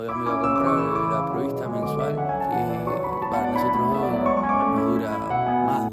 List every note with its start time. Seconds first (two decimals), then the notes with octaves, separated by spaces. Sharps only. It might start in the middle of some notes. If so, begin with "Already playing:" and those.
0.08 E4 D6
0.26 C#4 D6
0.44 C#3 E6
0.56 D6
0.61 E3
0.66 C#6
0.78 E4 E6
0.95 E4 D6
1.13 C#3
1.30 F#3
1.48 B2
1.65 G#3
1.82 D3 D6
2.00 D3 E5
2.17 C#4 F#5
2.29 G#5
2.34 F#3
2.40 A5
2.52 E3 F#5
2.69 E3 D5
2.87 F#3 C#6
3.04 F#3 B5
3.21 B3 A5
3.33 F#5
3.39 D4
3.44 D5
3.56 E4 B5
3.74 A3
3.91 B3 E5
4.03 D5
4.08 F#3
4.13 D5
4.25 G#3 C#6
4.37 C#6
4.43 C#4
4.49 D6
4.60 A3
4.77 E4
4.95 E4
5.12 E4
5.30 B2 F#5
5.46 B3 G#5
5.64 A2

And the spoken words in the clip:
habíamos ido a comprar la provista mensual, que para nosotros dos nos dura más de